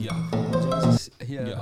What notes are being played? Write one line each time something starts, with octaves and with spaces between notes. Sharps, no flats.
C#6
A2
C5
E5
A#2